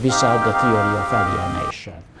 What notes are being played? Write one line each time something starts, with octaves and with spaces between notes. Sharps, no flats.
C4 D#4 G4 F5
F5
G5
F5
C4 D#4 G4 F5
F5
C4 G4 F5
F5
D#5
C4 G4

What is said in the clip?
without the theory of alienation.